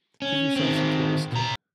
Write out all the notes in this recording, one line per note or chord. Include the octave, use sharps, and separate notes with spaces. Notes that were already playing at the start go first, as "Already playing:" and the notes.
C#4
D#3 C4
B2 A#5